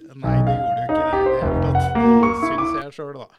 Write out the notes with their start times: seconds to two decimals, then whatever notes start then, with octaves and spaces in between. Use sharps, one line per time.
0.24 B1
0.47 F5
0.89 D#4
1.13 G4
1.26 C5
1.42 F1
1.75 F#5
1.95 A#3
2.23 C#6
2.42 E4
2.58 D6